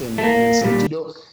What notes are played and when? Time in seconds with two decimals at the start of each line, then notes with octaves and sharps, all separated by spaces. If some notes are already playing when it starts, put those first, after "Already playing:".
0.18 A3
0.24 A#3
0.61 A#2 G3